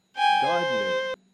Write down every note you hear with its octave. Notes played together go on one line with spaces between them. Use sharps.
G5 G#5
C5